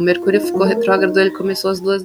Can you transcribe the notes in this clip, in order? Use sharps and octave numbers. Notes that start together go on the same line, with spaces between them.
F4
F4
D#4
F4
F#3 F#4
A3 A4
A#3 A#4
A#3 A#4
D#4